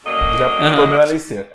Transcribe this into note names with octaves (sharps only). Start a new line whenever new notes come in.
F#2 D3 F#3 A#3 D#5
D5
D#5